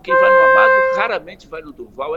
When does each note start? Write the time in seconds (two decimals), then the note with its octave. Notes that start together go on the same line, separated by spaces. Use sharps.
0.10 C5